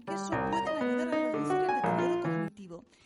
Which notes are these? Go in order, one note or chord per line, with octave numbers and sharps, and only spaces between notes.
G3
C2
A#5
D#5
B3
D#4
D3
F#4
G#5
A#1
F4
E3